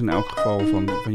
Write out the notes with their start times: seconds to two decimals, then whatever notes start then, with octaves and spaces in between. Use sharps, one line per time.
0.12 B4
0.37 D#5
0.59 D#4
0.88 B4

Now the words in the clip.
in elk geval van, van